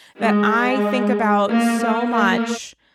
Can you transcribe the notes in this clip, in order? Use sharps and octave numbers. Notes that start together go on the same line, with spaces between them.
G#3
A#3
A#3
A#3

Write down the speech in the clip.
that I think about so much,